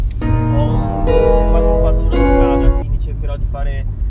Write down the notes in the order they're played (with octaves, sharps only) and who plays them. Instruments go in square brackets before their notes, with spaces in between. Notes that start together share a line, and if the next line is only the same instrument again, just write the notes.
[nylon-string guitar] A#2 D#4
[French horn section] G2
[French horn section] E3 G#3 [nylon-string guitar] A#4 B4
[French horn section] C#4 [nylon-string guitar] F4 B4 C#5